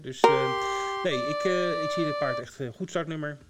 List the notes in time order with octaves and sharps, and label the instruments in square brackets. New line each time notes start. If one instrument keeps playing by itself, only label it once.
[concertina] G4 C6 [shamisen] A#4
[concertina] D5